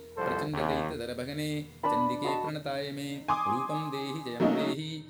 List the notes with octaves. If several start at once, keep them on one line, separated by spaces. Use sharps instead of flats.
C2 F2 A4 C5
D#2
D4 B4 A5 B5
F#4 D#5 A5 C#6
G#5 C6 D6 D#6
F#3 A3 A#3 C#4 D#4